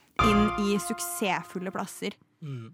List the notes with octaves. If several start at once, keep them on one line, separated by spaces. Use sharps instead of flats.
A#1 F4 F5 C6 D6 D#6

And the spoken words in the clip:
inn i suksessfulle plasser Mm.